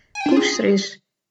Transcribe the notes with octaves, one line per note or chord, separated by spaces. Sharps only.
G#5
G5
D4
F4
G#4